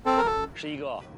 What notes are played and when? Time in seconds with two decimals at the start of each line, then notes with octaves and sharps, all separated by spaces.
0.06 C4 A4
0.18 A#4
0.26 A4